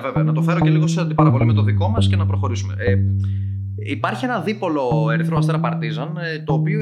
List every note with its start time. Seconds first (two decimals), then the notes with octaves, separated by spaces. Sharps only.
0.16 D#3
0.40 E3
0.62 D#3
0.85 E3
1.07 D#3
1.19 D#3
1.30 A#2
1.41 A#2
1.52 G#2
1.75 G2
1.97 G2
2.87 G2
3.79 G#2
4.01 B2
4.24 C#3
4.39 A#2
4.54 B2
4.91 D#3
5.14 E3
5.37 D#3
5.59 E3
5.82 D#3
6.49 D#3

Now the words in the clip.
βέβαια. Να το φέρω και λίγο σε αντιπαραβολή με το δικό μας και να προχωρήσουμε. Ε, υπάρχει ένα δίπολο Ερυθρό Αστέρα Παρτίζαν, ε, το οποίο